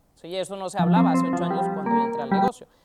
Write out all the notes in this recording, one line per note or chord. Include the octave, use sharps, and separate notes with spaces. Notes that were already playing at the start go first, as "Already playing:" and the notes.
F3
C4
C4
F3
G3
A#3
G3